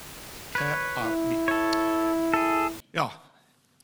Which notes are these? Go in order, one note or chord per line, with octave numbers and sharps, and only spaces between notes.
B4 C#5
E4
A4 C#5
G#4 A4